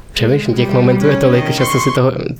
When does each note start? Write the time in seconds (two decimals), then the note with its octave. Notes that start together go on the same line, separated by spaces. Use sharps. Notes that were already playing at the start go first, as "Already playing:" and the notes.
0.15 G#3
0.56 G3
0.99 C#4
1.30 D#3 D#5
1.60 C6 C#6